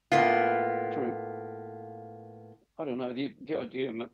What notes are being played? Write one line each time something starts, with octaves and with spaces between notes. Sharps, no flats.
A2 A#3 B3 F4